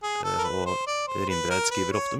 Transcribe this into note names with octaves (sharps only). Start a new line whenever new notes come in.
G#4
A4
A#4
B4
C5
D5
C5
B4
A#4
B4
C#5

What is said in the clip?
Eh, og Rimbreid skriver ofte